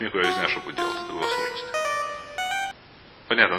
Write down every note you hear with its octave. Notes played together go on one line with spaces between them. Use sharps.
F#4
F4
A#4
B4
D#5
D5
F#5
G5